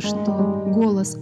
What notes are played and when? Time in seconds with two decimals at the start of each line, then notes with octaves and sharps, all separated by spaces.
0.04 G#3
0.15 G#3
0.27 G3
0.39 G#3